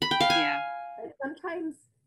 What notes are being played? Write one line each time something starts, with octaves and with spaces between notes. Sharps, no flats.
B5
G5
F5
G#5